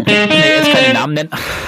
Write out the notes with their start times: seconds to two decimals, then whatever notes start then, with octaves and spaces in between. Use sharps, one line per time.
0.08 G#3
0.30 D#4
0.64 D4
0.74 C4